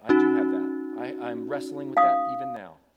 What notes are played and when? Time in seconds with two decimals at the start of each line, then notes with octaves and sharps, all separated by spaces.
0.09 C#4 D#4 F#4
1.97 F5 D#6